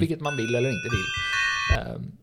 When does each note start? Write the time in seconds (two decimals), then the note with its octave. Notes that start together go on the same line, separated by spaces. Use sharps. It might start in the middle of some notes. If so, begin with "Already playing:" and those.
0.25 F#6 E7
0.45 D#7
0.90 D6 G6 E7 G7
1.14 B6
1.33 C#6 F#6 A6 A#6 D#7 E7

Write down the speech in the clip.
vilket man vill eller inte vill. Eh,